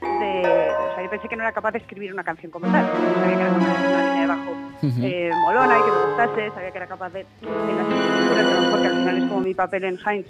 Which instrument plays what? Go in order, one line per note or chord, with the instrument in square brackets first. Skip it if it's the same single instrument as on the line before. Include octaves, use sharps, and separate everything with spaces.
[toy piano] F4 G4 G#5
C#5 D#5 F5 A#5
C6
[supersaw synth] F#3 A#3 D#4
F3 F#3 E4
C#4 G#5 B5
[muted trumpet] A5
[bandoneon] D3 G#4 [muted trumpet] C5
[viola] E3 G#3 [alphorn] A3
[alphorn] F3 [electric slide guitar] C4 [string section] B4 F#6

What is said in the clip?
de o sea yo pensé que no era capaz de escribir una canción como tal o sea yo sabía que era capaz de hacer una línea de bajo eh, molona y que me gustase, sabía que era capaz de, en las estructuras, a lo mejor que al final es como mi papel en Heinz,